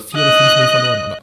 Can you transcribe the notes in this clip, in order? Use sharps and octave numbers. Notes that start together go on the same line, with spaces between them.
D#5 F#6